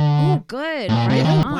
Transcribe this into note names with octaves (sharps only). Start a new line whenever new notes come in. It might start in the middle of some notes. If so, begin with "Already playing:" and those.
Already playing: D3
A2
A#2
C3
D#3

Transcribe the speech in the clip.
Oh, good. Right Yeah. Oh, on.